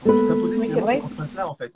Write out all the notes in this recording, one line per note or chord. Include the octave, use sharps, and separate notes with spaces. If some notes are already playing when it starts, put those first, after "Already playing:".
G#3 A#3 B3 A4 B4